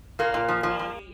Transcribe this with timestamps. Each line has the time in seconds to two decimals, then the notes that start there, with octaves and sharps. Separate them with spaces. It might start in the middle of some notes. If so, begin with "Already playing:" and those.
0.19 A#2 A#3
0.34 A#2
0.49 F3
0.63 F3
0.79 F3